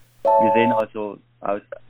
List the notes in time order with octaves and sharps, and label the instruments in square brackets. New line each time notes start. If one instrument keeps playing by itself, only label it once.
[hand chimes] C#5 E5 A5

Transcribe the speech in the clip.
Wir sehen also, aus,